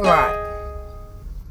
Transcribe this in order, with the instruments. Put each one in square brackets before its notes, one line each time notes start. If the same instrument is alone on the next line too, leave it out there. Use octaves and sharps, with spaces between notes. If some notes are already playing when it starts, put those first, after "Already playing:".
[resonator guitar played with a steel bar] G#4 D#5 G5